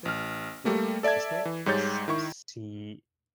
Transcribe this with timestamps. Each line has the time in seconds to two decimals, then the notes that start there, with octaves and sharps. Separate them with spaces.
0.05 A1 F6
0.65 G3 A3 A#3
1.03 A4 D5 E5 A5 G#6
1.45 E3
1.66 G#2 G3 G#3 C#5 G6 A6
2.08 D#3 E4 C#6